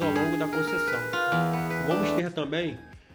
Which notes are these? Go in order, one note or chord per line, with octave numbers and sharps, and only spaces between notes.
G2
G#4
A#4
A#4
B4
F4
E2
B3
B4
D4
A3